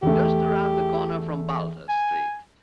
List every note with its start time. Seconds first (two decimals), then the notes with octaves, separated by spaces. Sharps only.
0.03 E2 A3 G4
1.89 G#5